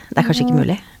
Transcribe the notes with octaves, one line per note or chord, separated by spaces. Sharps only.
B3
A#3
B3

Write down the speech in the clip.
Det er kanskje ikke mulig.